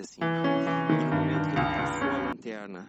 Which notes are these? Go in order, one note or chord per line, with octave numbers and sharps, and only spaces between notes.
E3
C#4
E3
D#3
G2
G2
C#2
C#2
C#4